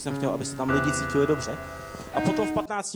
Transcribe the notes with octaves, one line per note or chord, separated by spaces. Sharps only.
C#3
E2 C3 D6 F#6
D#4 F#5 G6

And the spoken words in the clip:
jsem chtěl, aby se tam lidi cítili dobře. A potom v 15,